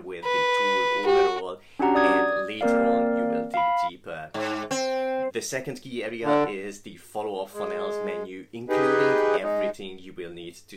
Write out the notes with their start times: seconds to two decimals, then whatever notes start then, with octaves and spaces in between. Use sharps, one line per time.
0.24 B4
1.06 F#4 G4
1.79 C#4 D4 F#4 G4 F#5 A#5
1.95 D5 D#6 G#6
2.61 A#3 C4 A#4 D5 F5
3.54 F5 B5
4.34 G#2
4.71 C4
6.23 D3
7.54 G#3
8.69 D#4 G4 G#4 B4
9.43 G#3 D#4